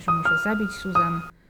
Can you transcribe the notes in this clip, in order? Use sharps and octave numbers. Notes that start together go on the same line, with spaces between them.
D#6
F6
D#6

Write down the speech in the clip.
że może zabić Susan,